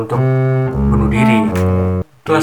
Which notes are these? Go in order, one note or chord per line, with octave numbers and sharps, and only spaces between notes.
C3
C#2
A3
F#2